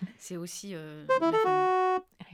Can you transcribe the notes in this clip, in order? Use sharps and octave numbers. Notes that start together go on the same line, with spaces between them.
C5
E4
A4
F#4